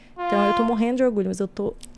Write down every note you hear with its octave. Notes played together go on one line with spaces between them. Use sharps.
F4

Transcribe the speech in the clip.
Então eu tô morrendo de orgulho, mas eu tô